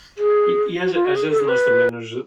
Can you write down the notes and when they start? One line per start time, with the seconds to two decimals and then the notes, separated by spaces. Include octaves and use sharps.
0.18 G#4
0.83 F#4
0.94 F4
1.05 F#4
1.16 G#4
1.32 A4
1.40 G#4
1.48 B4